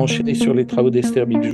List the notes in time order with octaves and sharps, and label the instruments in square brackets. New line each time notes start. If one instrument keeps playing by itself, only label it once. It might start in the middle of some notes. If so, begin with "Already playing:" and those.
Already playing: [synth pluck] D#3
A#3
A#3
A#3
A#3
D4